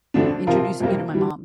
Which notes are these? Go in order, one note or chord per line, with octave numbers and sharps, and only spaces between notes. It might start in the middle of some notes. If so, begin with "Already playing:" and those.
F2 D3 A3 D4
C3 F3 C4 F4 A#4
F2 C3 G3 A#3
E3 G3